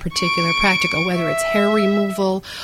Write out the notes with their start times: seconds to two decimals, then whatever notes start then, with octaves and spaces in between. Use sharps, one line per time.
0.15 C#6 D7
1.16 E5